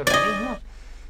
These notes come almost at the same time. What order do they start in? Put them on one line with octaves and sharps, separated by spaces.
D5 G#5 D#5